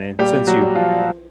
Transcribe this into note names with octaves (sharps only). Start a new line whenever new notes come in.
A#2 G3 G4
F#3 F#4
G3
F3 F4